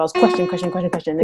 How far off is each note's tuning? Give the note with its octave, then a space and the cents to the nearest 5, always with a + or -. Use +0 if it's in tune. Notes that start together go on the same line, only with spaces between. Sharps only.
F#4 -40